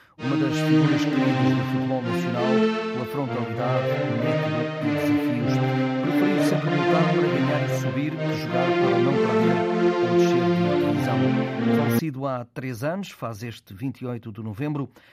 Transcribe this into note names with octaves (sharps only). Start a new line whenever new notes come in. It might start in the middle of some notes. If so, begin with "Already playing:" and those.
D#3 D#4
D#3 D#4
D3 D4
C3 C4
C3 C4
F3 F4
A3 A4
A#2 A#3
C3 C4
D3 D4
D#3 D#4
D#3 D#4
D3 D4
C3 C4
C3 C4
D3 D4
D#3 D#4
F3 F4
D#3 D#4
C3 C4
D#3 D#4
F3 F4
G3 G4
A3 A4
F3 F4
F3 F4
F3 F4
D3 D4
C3 C4
A3
A#2 A#3